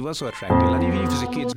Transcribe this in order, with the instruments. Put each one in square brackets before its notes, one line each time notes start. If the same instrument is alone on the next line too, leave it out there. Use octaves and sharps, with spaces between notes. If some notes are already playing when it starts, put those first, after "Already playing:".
[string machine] A5 C6
[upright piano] F2 [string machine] B3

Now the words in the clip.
was so attractive. And even if he's a kid